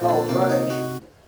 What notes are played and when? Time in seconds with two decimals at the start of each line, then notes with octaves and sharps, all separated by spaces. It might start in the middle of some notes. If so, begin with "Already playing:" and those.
Already playing: F2 A#2
0.09 D3
0.29 C3 A#3
0.49 D#4
0.70 F#4